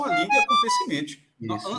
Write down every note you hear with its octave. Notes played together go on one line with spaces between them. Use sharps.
F5
G#5
D6
B5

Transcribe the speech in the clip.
uma linha de acontecimentos Isso.